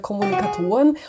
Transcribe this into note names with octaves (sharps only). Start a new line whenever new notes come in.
G4
F#4
G#4